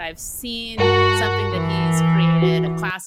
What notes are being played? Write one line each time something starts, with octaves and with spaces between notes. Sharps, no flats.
G2 F#4 A#4 A5
E3
F#4